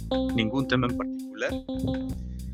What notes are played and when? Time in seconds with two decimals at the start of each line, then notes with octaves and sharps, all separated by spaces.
0.11 C4
1.52 C4
1.69 C4
1.87 C4